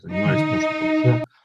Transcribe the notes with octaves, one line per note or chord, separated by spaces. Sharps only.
D#4